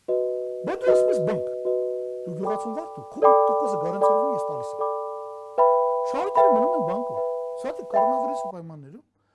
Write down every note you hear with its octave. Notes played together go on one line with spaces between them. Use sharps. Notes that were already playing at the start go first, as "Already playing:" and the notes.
F#4 B4 D#5
F#4 B4 D#5
F#4 B4 D#5
A4 D5 G5 B5 D6
A4 D5 G5 B5 D6
A4 D5 G5 B5 D6
A4 D5 G5 B5 D6
B4 E5 G5 B5
B4 E5 G5 B5
B4 E5 G5 B5
B4 E5 G5 B5